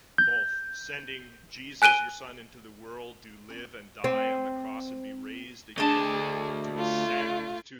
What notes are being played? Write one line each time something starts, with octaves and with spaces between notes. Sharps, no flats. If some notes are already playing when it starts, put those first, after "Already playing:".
G6
G#5 F#6 D7 D#7 G7
C4
D2 D4 G#4 D#5 A5
A3 F4